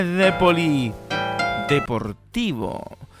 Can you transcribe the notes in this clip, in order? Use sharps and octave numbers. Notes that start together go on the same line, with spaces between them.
A2 E3 G3 F5
A2 E3 G3 G5
F5
E5